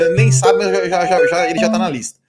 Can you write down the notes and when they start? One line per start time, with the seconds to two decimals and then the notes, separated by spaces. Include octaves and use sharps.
0.01 B4
0.18 C3
0.45 A#4
0.92 F#5
1.18 B4
1.38 F#5
1.57 A3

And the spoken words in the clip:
Ele nem sabe, mas já, já, já ele já está na lista.